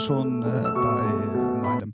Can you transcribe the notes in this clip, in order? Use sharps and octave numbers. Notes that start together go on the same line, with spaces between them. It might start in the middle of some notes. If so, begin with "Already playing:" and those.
Already playing: A3 E6
A3
A3
E6
B2 C#6
A3
B2
B3 B5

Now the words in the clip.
schon äh, bei meinem